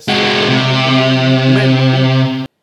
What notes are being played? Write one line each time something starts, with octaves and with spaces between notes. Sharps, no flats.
G#3 F#4
C3